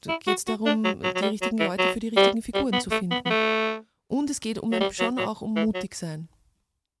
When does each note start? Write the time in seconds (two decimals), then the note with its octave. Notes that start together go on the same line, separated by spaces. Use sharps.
0.09 E4
0.27 F#4
0.47 F#4
0.66 D4
0.84 F#3
1.03 F#3
1.15 F#3
1.22 G3
1.41 F#3
1.60 E3
1.78 F#3
2.17 G3
2.54 G3
2.73 B3
2.91 A3
3.11 B3
3.25 B3
3.30 A3
4.72 F#3
4.80 G3
5.00 F#3
5.18 F#3
5.56 E3
5.74 F#3